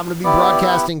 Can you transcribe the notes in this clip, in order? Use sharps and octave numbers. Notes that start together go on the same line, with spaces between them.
B3 E4 G4 D5
E5
F#5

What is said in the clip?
I'm going to be broadcasting